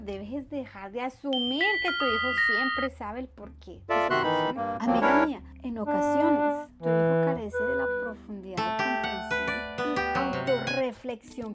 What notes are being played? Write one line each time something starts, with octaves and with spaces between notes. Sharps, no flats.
G7
B6
F6
D#6
A#6
F4 A4 D5 E5
C3 D#3 F#4 E5 C6 F#6
D#3 E3 D#4 B5
G2 A#3
D2 F3 F#3 A#3 C4
G3 C#4 D4 E4 A#4 C#5
D4
E3
B4
A3
G4
F#5
B4
D5
B3
G4
F#3
C3
F#5
G#5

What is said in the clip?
debes dejar de asumir que tu hijo siempre sabe el porqué de sus acciones. Amiga mía, en ocasiones tu hijo carece de la profundidad de comprensión y autorreflexión